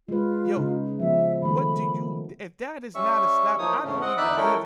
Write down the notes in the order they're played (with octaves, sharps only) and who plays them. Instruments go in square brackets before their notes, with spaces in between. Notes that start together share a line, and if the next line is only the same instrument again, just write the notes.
[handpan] G#3 B4 [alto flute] F4
[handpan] C#3 D#4
[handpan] F3 B3 [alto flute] E5
[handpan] D#3 A3 [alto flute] B5
[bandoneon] G3 C#4 E5 C#6
E3 F3 A#3 D#4 C#5 D#6
E2 G#2 C#3 A3 C#4
C4 D#5 F#5
E2 D#4 D5 E5 B5 F#6
G#3 C#4 E4 A4 A#4 G5